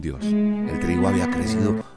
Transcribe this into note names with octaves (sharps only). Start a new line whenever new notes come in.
G#3
B3
A2